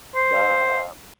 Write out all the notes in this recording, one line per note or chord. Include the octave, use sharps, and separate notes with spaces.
C5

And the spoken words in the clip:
da,